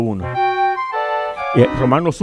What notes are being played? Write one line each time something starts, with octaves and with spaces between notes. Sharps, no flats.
B2 C4
F#4 G5
C6
A4 B4 D5 F#5 A5
C#5 F5 F#5 G#5 D6
C4 D4 D#4 F#4 D#5 B5